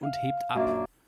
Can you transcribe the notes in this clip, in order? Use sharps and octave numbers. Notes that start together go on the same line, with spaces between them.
F5
F#2 A#2 A#3 D4 D5